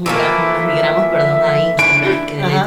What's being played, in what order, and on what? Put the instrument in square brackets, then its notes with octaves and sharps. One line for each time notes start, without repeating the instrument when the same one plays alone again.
[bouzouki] E3 A3 A#3 [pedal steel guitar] F3 A#4 [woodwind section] E5
[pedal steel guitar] D4 E4 [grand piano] D7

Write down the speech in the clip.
nos migramos, perdón, a Instagram, que de